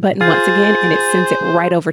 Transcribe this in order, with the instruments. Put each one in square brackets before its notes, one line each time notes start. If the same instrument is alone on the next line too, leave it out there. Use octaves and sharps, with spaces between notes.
[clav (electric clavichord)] F4 [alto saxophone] G#4 [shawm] C5 [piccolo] A6